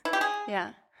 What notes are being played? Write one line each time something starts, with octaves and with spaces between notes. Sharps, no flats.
E4
G4
G#4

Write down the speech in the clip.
Ja.